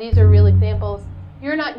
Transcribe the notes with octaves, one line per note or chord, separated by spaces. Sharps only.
F#2 E3
D3